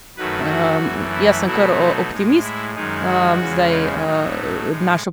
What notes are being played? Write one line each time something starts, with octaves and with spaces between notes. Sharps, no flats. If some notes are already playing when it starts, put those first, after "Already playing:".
F#2 D#3 F#3 A3 B4
F#4
F#2 E3 A3
E4
B2 F#3 A3 E4
D#4
A2 G#3
E4
F#2 D#3 G#3 D#4
F#4
E2 C#3 G#3
D#4
A2 F#3 A3 D#4
A2 G#3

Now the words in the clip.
um, jaz sem kar optimist. Um, zdaj, naša